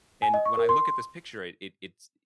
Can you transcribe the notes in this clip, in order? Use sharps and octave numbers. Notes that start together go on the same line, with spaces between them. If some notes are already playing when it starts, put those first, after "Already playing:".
G#5
D#5
C#6
A#4
C6